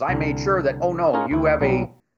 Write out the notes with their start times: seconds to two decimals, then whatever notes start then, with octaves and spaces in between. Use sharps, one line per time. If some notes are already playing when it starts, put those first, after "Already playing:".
0.09 C2 D3
1.13 C#4 D#4 F4 G#4 A#4
1.31 D2 E4
1.61 B1 F#3 G3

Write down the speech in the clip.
I made sure that, oh no, you have a